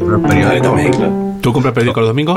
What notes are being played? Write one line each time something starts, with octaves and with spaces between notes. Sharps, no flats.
F3
E3
D3
C3
B2
C3
D3
C3
G3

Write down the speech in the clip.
compro el periódico. también, claro. ¿Tú compras periódico los domingos?